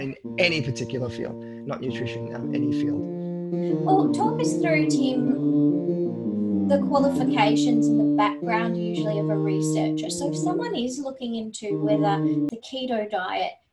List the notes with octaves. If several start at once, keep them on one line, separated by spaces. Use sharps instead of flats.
A#2
A#2
D3
F3
F3
D#3
D3
A#2
D#3
F3
D#3
D3
C3
D3
C3
D3
D3
F3
F3
A#2
G#2
G2
F2
F2
D3
C3
D3
F3
D#3
F3
D#3
F3
D#3
D3
D#3
D3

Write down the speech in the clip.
In any particular field, not nutrition, um, any field. Well, talk us through, Tim, the qualifications and the background usually of a researcher. So, if someone is looking into whether the keto diet